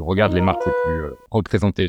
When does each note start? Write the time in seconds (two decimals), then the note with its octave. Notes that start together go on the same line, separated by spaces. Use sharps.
0.18 D#4
0.28 D#4
0.39 A#4
0.49 F4
0.60 B4